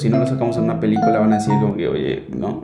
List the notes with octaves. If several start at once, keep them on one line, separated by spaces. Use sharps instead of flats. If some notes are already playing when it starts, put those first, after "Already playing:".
Already playing: C#3
C4 E5
E3
F#5
A3 F5
F#5
C#3 A#5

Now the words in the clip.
Si no lo sacamos en una película van a decir como que, oye, ¿no?